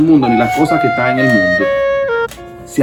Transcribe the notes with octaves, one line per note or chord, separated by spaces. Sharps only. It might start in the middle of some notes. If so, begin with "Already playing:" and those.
G#5
F#5
F5
F5
D#5
C#5
C#5
A#4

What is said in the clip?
mundo ni las cosas que están en el mundo. Si